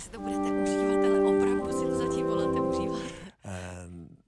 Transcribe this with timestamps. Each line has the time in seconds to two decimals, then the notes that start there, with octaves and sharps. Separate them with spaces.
0.17 G3 D4 G4
1.59 E3 G3 C4